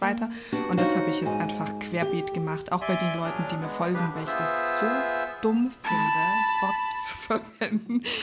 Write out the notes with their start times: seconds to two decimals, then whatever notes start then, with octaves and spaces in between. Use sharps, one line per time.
0.02 A#3
0.52 B3 D4 F#4 G4
0.77 D#4 F#4 C5 C#5 F5
1.25 G#2 G#4 G#5
2.02 G4
2.81 D5 E5 G#5 C6
3.24 A#2 F#3 D4 G#4 D5 F6
3.61 G#3 B3
3.94 C#3 F3 G3 D4 G4 B4
4.13 B2 D3
4.27 B3 F4 G#4 C5 E5 E6
5.84 A5 B5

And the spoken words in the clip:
weiter. Und das habe ich jetzt einfach querbeet gemacht, auch bei den Leuten, die mir folgen, weil ich das so dumm finde, ja. Bots zu verwenden.